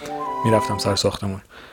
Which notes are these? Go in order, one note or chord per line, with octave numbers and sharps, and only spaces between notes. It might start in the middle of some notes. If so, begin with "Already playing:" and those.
Already playing: D3
G5
C6
C3 B5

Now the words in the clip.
می‌رفتم سر ساختمون.